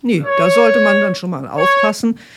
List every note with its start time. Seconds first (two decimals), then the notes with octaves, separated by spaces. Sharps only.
0.26 C#5
1.57 C#5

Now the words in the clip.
Nee, da sollte man dann schon mal aufpassen.